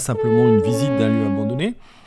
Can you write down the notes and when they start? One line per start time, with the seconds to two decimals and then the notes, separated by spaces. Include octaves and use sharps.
0.15 A4
0.63 C#4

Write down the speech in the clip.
simplement une visite d'un lieu abandonné.